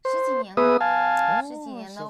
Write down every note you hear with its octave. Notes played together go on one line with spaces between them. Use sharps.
C5
B3 G#4 B4 E5 D#6
F5 G#5 A5